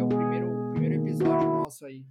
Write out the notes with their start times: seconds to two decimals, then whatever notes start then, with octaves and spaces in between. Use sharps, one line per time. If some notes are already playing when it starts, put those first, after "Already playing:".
Already playing: B2 G#3 B3
0.11 G#4
0.76 D#3 A#3
1.20 F#4
1.25 E4
1.41 E4